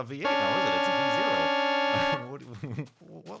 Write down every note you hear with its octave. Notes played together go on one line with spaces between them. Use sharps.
C#4 D4 C#5 F6